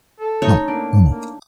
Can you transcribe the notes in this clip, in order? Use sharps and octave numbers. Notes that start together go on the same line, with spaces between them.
A4
A3 D#4 C#5
A#3 D4
A#3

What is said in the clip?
Non, non, non.